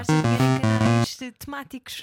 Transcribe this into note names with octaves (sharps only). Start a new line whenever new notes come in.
D#3
A#2
C3
A2
A2
A#2